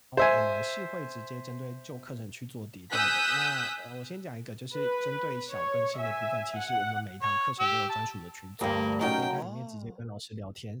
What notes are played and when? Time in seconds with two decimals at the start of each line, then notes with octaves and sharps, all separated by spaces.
0.17 C5 E5 G#5
2.91 G#5 D#6 E6 F#6 G6 B6
4.75 B4
5.51 C#5
5.98 E5 G#5
6.57 F#5
7.22 C#5
7.60 G4 E6
7.89 A5
8.61 D2 G2 G3 A#3
9.01 F#3 C#4 D#4 A#4 G5